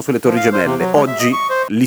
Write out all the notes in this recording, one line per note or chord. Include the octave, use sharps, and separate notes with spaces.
F3
F5
C5
C3
F#3
G#3
E5
D#5
C#6
C5